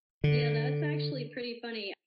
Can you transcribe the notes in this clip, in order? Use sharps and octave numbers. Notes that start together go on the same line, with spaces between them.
D3